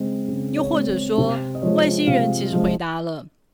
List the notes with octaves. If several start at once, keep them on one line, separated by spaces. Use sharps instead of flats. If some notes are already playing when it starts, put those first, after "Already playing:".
Already playing: C#3 G#3 C4
C#3
C#5
G#3 C4
C#5
C3 C5
D#5
F3 G#3 C#5
C3 F5
F3 G#3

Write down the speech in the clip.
又或者说，外星人其实回答了，